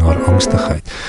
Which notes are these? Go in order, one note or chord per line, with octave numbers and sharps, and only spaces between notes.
C#4
C4
B3
A3